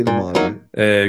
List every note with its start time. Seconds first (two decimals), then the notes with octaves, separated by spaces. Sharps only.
0.07 A#2
0.35 F#3 A#3 D#4